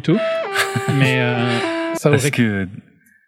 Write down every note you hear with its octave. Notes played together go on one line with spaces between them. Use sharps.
E5
G4
A4
G4
E4